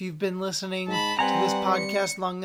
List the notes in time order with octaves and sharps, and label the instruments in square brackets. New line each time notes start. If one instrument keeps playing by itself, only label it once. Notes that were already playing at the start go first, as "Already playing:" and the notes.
[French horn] G#2 [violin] A5 B5
[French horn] G3 [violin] C4 F#5 [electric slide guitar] B4 G#5 A#5
[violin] C#7